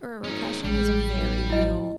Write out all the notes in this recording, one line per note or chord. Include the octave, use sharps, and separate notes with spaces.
G#1 C#4 D#4
A1 G3 G#3
B1
F#3 E4 D#5